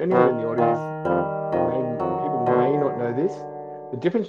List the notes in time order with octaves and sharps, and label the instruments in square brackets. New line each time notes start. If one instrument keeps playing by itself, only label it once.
[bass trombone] B2 [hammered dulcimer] D#3
[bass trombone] A#2 [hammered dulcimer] D#3
[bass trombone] F2 [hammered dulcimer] G3
[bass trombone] F2 [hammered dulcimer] D#3
[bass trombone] F2 [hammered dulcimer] F#3
[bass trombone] B2 [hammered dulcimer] D3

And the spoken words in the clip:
anyone in the audience, may people may not know this. The difference